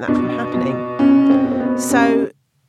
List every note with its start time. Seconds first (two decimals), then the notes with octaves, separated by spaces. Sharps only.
0.08 B2 D4
0.54 B2
0.99 B2 C#4
1.30 C4
1.44 B2
1.52 C4
1.60 B3
1.90 C3 C#4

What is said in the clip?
that from happening. So,